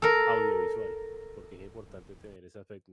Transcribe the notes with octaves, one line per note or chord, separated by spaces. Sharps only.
A4 A#4